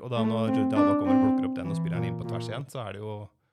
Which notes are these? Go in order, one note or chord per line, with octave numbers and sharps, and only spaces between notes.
A3
C4
D4
C4
E3
A#2
A#2